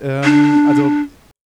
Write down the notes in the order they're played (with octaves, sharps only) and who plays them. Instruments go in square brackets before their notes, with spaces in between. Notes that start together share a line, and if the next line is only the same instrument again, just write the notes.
[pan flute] D4